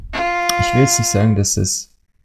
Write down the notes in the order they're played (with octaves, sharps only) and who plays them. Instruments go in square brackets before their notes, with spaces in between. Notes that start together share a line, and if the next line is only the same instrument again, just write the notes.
[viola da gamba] F4